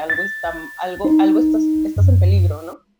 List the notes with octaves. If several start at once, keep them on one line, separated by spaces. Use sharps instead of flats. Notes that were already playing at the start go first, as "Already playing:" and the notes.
A6
D#4
F#2